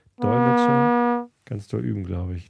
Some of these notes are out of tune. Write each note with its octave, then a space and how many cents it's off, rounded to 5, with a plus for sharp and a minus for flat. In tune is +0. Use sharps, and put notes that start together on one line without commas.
B3 -45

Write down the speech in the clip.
Dolmetscher ganz doll üben, glaube ich.